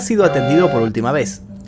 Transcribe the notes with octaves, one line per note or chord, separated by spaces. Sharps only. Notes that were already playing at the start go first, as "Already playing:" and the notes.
D3 G4 C#5 F5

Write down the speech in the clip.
sido atendido por última vez.